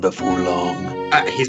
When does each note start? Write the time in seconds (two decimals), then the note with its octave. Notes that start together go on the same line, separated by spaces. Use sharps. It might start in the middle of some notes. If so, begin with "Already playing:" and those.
0.18 F2 C#3 F#3 F#4
0.57 F#4
0.95 A#4